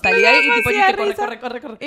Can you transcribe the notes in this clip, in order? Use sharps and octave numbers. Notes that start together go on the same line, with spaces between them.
D#7
G6
D7
E7
C#7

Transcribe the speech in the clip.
Salí de ahí y tipo, yo corre, corre, corre, corre.